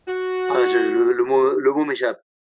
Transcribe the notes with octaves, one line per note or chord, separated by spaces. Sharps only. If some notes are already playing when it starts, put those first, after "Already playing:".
F#4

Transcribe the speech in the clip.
ah, le, mot, m'échappe.